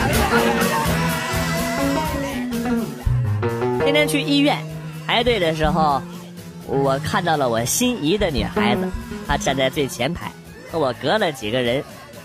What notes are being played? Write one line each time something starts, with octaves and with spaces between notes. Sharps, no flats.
A#3
G#3
A#3
B3
C#4
D#4
C#4
B3
A#3
B3
A#3
B2
B2
G#2
A#2
B2
D#3
C#3
F#3
F3
D#3
C#3
F3
G#3
F#3
A#3
G#3
G#3
F3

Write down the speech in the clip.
今天去医院排队的时候，我看到了我心仪的女孩子，她站在最前排，和我隔了几个人。